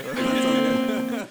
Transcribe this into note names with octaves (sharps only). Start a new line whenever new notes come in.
A#3 C4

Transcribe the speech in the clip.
That's on you.